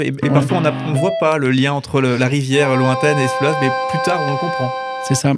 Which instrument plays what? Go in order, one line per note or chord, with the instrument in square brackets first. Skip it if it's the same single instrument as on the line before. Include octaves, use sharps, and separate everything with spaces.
[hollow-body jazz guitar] D3 B3
[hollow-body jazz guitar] C3 D#4 [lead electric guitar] G#3 F#4
[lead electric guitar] E5
[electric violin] C5 G5